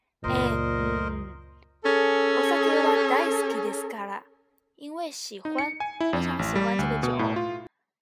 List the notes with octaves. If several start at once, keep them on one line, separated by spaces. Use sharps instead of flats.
C#2 F#2 A#2 A#4 C5 D#5
C#4 G#4 A4
D#4
C#7
G#5
E4
F2
A1
G3
D2
B2
A2
F4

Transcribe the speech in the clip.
哎，嗯，お酒は大好きですから。因为喜欢，非常喜欢这个酒，